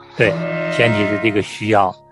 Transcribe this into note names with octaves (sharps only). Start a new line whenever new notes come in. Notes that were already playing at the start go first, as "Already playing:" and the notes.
E3 F3 D#4 F4 E5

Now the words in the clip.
对，前提是这个需要